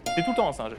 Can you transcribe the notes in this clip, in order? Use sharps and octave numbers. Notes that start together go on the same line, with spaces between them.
F5